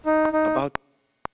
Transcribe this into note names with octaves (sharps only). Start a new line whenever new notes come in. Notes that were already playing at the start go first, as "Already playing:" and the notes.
D#4
D#4